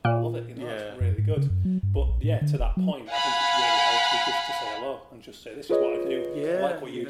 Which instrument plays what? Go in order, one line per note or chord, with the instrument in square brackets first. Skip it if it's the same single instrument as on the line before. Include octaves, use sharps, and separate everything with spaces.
[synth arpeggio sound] A#2
[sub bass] F#2
G#2
C#3
F#2
F#3
G2
B1
A#1
A2
D3
E1
F#3
[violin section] F5 F#5 G#5 B5
[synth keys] F4 G#4 B4 C#5 D#5